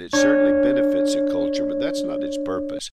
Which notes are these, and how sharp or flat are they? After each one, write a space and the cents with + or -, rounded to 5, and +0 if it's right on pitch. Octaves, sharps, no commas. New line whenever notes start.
D4 +0 C#5 -15